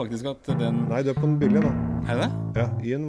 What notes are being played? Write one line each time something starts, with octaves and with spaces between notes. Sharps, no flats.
C#3 E3 G3
D3
G2 G#3
D#1 A1 E3 A#3
A1
G#2 B2